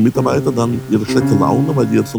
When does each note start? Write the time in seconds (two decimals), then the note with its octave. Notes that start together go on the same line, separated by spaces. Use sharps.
0.15 C3
1.08 C3
1.20 C#3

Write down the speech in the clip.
Mitarbeiter dann ihre schlechte Laune, weil die jetzt so